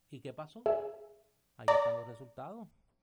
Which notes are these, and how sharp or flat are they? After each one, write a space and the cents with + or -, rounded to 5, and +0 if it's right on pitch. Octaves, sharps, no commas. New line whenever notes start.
G#4 +0 E5 +0
D5 -25 A#5 -30